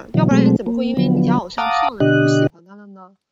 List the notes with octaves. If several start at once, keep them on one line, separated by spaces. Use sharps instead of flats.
B2 D3 E3 F#3
B2 F#3 G#3 A3 C4
A#3
D3 F3 F#3 B3
F5 F#5 A5 A#5 D6 D#6
B2 D3 D4 G4 D#5 F#6